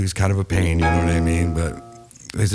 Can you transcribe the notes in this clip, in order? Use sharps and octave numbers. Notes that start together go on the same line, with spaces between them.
E2
A#2 G#5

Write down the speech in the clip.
was kind of a pain. You know what I mean? But these